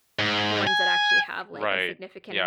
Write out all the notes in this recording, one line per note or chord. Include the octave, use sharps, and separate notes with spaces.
G#2
G#5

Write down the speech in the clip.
ones that actually have like a significant Yeah.